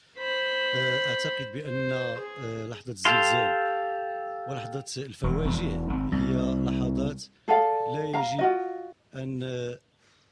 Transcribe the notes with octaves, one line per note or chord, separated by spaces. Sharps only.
C5 B5
C5
G#4
G4 A4 F5 C6
E1
E1
G#1
C2
G#4 A4 D5 F5
F5 A#5
F4 F#4 D#5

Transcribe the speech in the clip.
أه، أعتقد بأن أه، لحظة الزلزال ولحظة الفواجع هي لحظات لا يجب أن